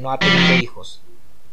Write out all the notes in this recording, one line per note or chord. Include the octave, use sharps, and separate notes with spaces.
F3 G3
D#3